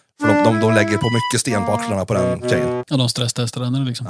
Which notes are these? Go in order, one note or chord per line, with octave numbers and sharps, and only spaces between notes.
D4
E4
B5
A#3
B2
B2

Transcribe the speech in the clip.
För de, de, de lägger på mycket sten på axlarna på den tjejen. Ja, de stresstestar henne liksom.